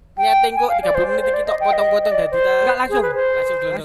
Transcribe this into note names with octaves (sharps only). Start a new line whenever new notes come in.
G5
G#5
F5
D5
C5
C5
C5
D5
D#5
G5
D#5
D#5
D5
C5
G#4
B4
C5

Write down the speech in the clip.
niate engko 30 menit iki tok potong-potong dadi ta Enggak langsung. langsung gelondongan.